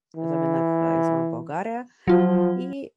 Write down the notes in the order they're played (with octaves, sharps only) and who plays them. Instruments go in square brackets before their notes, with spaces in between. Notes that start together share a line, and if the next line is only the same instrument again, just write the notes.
[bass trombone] E3
[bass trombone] F3 [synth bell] F#3 F4